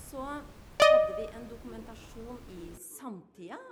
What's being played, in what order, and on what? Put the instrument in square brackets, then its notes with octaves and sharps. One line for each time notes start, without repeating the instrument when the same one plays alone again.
[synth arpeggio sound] D5 D#5